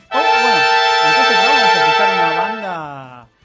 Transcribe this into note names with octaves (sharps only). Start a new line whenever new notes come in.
A4 A#4 E5 G5 A5